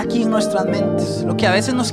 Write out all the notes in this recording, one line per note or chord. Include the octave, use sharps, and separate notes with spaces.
F3 A3 D4 G4
E3 A3 D4 F4
A2 F3 A3 F4
G4
E5
G5
A3 F5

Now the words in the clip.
aquí en nuestras mentes, lo que a veces nos